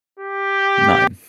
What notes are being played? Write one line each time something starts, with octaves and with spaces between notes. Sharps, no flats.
G4